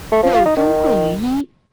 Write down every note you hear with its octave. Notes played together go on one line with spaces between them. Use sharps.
A3
F3
F4
D#4
D#3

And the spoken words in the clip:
又东会于一，